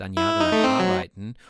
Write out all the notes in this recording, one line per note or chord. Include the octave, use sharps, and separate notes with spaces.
E4
D#4
A3
C4
F#3